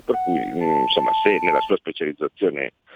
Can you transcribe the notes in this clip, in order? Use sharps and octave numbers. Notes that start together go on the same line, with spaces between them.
F#5
A5